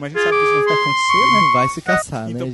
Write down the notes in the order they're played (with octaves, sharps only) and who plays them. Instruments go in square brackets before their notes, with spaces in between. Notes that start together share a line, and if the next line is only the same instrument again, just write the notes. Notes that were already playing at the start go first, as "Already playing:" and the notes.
[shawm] F4 [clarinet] G#4
[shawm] D6
C6
[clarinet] C#6
[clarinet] D#5 [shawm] F#5